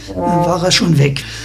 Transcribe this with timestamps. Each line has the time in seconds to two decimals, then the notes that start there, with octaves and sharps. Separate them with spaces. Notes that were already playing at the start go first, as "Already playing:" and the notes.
0.07 G2
0.13 F#2
0.19 F3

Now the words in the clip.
äh, war er schon weg.